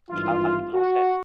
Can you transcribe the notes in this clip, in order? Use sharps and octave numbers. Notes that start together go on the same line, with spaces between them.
G#1 G2 E3 F4
F#4